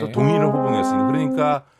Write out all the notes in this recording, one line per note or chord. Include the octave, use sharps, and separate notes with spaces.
G#3
C4